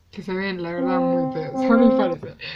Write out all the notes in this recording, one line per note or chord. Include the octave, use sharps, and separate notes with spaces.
C4
C4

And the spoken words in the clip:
que se ven, la verdad, muy feos, a mi parecer.